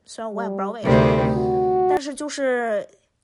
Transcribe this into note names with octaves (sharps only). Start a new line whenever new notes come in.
G3
D2 C3 D#3 G3 A3 C4
F#4